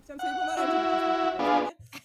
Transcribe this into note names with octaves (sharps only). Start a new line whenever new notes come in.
F#5
E4 F#4
B3 D4 F4 G#4